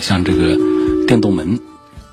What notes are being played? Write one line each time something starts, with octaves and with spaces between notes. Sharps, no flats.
D#4 F#4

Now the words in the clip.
像这个电动门，